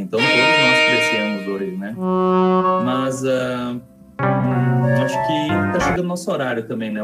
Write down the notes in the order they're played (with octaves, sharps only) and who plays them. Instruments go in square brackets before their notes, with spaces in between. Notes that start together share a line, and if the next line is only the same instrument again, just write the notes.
[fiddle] D#4 A#4
[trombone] F#3
C#5
[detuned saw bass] C3 [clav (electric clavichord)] G3 C#4
[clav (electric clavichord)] F#3 [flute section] F#4
[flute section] C#5 D5 A#5
E5 A5
[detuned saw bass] G2 [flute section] D#4 C5 [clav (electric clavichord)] F4
[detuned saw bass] A1 [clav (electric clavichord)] C#4 D4 D5 [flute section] A4 F5 F#5